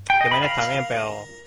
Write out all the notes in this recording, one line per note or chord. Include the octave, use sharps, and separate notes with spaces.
G5
D#5
B5
F5